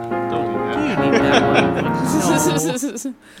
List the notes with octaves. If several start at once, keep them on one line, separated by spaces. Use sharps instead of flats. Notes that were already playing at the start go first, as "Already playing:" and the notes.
Already playing: A#2
G#3 C4 F4 G#4
A#2
G#3 C4 F4 G#4
C2
A#2 G#3 C#4
C2
A#2 G#3 C#4
F2
D#3 A#3 D#4 A#4
F2
D#3 A#3 D#4 A#4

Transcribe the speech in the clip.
Don't need that. do you need that one? I'm like, no.